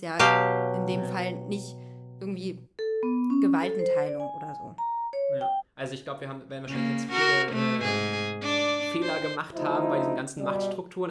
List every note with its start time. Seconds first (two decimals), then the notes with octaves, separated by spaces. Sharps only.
0.19 B2 F#3 G4 F5
2.79 A4
3.03 B3
3.30 C#4
3.63 A4
3.79 C5
4.06 D5
4.20 G#5
4.78 A#5
5.13 C#5
5.41 G5
6.67 C#3 A#3
7.12 F#4 A#4
7.52 C3 A3
7.82 G#2 G#4
8.42 D4 D5
9.02 C5
9.55 D2 F3 D#4 E4 C5
10.39 B2 G3